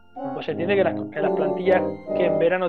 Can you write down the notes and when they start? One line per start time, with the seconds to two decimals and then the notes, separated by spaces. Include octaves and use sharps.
0.17 C4 C#4 F#5
0.49 G#2 C3
1.19 F#3 G3 A3 D4 F4 G4
1.62 G2 D#3 C4
2.06 G1 F#2 E3 G3 D4 D#5